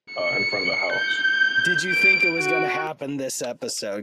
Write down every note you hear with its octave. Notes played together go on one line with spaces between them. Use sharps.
C#7
G6
D7
F#4